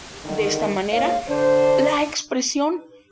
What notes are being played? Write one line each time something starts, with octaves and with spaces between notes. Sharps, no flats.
D3 D#3
G#2 A#3 C#5 F5
D3 D4 C5